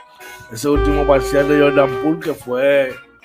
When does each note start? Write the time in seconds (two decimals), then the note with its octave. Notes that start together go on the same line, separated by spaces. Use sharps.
0.76 G#1 G4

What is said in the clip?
ese último parcial de Jordan Poole que fue